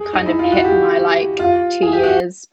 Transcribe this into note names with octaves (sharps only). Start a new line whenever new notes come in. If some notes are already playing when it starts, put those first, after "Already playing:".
Already playing: G#4
D#4
E4
F4
F#4
G4
F4
G#4
G4
F#4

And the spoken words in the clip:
kind of hit my like two years